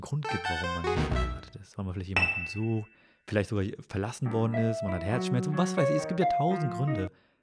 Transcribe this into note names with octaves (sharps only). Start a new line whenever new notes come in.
A4 G5
F#5 A5 G6
C5
F#4 G#4
D2 B2 D#3
B1 E5
E7
G2
E5
E4
F#3
F#3
C#5
D#3
F5
F3
D#4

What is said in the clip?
Grund gibt, warum man nicht verheiratet ist. Weil man vielleicht jemanden sucht, vielleicht sogar verlassen worden ist, man hat Herzschmerzen, was weiß ich. Es gibt ja tausend Gründe.